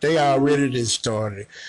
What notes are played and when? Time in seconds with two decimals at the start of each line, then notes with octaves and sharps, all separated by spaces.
0.09 E4
0.15 F5
0.21 G#4
0.27 C#4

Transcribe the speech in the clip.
They already did start it.